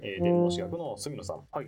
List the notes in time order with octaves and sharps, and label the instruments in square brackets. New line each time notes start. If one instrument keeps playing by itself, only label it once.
[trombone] F3